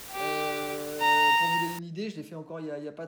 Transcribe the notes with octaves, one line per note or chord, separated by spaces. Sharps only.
G4
A#5